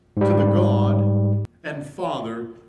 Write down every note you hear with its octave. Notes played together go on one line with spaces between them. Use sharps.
G#2 G3